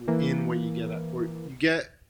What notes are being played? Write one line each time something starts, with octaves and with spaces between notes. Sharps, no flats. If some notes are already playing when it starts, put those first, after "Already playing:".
E3 A#3